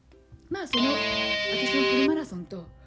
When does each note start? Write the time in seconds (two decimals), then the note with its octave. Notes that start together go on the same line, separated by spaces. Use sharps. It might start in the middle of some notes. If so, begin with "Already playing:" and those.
0.74 A2 D#5 C6
1.46 G4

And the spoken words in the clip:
まあその私のフルマラソンと